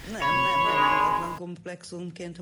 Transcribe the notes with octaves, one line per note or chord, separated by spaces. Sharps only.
C#5 B5
G#1 G#3